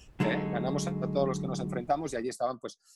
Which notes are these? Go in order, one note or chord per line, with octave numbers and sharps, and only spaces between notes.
D3 F#3 G#3 D#4 A4